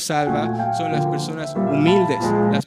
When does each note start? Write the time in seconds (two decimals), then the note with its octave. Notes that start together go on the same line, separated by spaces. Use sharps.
0.10 F#5
0.19 G5
0.26 A#2 F#3 A3 F#5 G#5
0.42 F#5 G#5
0.59 F5 G5
0.91 D3 F3 A#3
1.40 E5
1.55 A#2 G3 A#3 E5
1.67 E5
1.71 F5
1.87 A5 B5
2.20 A#2 F3 G#3